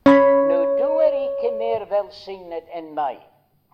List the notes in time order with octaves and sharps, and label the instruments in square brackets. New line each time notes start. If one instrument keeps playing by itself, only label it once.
[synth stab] C#4 B5 [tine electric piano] C#5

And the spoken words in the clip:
Nå, du er ikke mer velsignet enn meg,